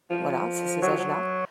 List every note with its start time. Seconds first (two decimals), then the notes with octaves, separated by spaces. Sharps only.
0.10 F3
0.82 F#3
0.90 F3
0.99 F#3